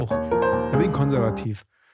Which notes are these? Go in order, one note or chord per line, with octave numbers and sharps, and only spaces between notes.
D#2 C#5
F3 A#4
C5
D#2
C#2 G#4
C#2
G3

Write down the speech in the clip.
auch, da bin ich konservativ.